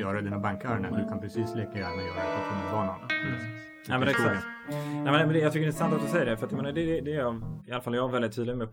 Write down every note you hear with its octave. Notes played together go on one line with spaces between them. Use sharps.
D#3
D#5
E1
A3
A3 F4 A4
D#3 B4 C#7
D4 D#4 E5 D6
D#4
A#3
D3
B2
F#3 A3 C#4 E4 C#5 D#5
A2 D3 A3 A#3
E2
A2 D#3